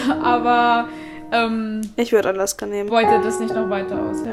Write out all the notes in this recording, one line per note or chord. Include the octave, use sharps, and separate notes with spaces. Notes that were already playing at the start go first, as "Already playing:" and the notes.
Already playing: B3
D#4
F4
G#4
F#4
F#4
D#4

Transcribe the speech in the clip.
aber ähm, ich würde Alaska nehmen. Wollte das nicht noch weiter aus, ja.